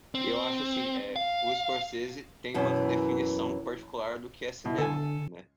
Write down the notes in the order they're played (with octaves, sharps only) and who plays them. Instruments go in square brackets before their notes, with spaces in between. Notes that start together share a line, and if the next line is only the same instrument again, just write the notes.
[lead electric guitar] C4
F5
[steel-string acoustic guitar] F#2 B2 E3
[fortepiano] B2 [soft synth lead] E4
[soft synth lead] D3 [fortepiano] A4 G#5